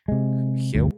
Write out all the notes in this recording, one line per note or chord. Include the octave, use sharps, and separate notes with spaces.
C3 G#3
G1 D2